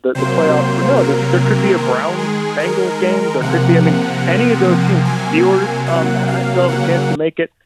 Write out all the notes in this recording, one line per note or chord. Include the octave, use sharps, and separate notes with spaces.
C3 F#3 A#3 C5
A#4
D#3 G#3 A#4
G#4
A#4
C3 F3 A#3 F#5
C3 F#3 A#3 G#5
F#5
F5
C#3 F#3 A#3 F#5